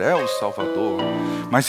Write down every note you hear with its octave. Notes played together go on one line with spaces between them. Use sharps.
C5 C#5 D#5
E3 B4
A#1 D4 D#4 B5